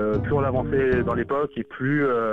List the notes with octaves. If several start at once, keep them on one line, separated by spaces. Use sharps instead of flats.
C#2 G2 A#2 B3
G#1 D3 A#3
A#1 F#2 D#3 G3